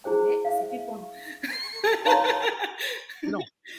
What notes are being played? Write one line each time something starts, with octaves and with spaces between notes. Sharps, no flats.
E4 G#4 C5 G5
E5 F5
D#4 C#5 F5 A5 A#5 C6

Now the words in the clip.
connais, c'était pour nous. non.